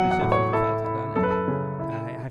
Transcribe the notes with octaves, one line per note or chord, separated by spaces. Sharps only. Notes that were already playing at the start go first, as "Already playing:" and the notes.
Already playing: E2 F#3 F#5
F#5
A2
C#5
E4 A4
E4
F#2 A4
B4
A4
C#3
E4